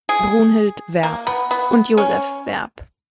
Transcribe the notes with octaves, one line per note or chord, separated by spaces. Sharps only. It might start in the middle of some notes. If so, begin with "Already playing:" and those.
G#4
A#3
B3
B3
C#4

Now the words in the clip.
Brunhild Werb. Und Josef Werb.